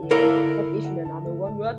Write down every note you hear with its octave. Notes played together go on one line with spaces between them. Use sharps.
E4 A4 A#4 D5 F5